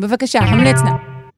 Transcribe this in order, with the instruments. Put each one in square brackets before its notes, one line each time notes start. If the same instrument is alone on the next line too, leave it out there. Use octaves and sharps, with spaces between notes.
[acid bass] A2
G#2
C#3
F3
C3